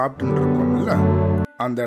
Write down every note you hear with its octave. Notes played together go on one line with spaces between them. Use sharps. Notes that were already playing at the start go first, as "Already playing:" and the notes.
F#2 D3 G3 B3
F#2 D3 F#3 A3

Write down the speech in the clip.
சாப்பிட்டுன்னு இருக்கோம்ல அந்த